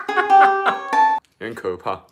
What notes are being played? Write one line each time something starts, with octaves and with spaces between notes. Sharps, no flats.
G#4
G4
C#5
A5